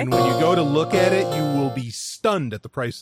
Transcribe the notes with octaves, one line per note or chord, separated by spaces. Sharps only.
A#2 F3 A#3 C#4 F4
F#4
F4
A#2 F3 C4
A4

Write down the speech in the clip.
And when you go to look at it, you will be stunned at the price